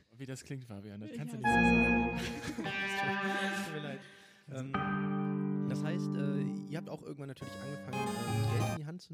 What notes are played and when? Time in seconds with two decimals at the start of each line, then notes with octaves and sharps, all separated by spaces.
1.45 B1 F3 A#3 G#5
2.66 G3
4.74 D3 G3 G5 D#6
7.41 G2 C#5
7.93 G3 A3 G#4 C5
8.06 G#4 F5 A5
8.27 D#1 F#2 A2 C#3 G4
8.48 F4 C5 F5
8.60 B1 A3 F4 G4 C5 D#5